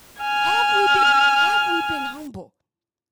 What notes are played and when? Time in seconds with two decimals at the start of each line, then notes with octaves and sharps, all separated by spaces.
0.22 G#5 F6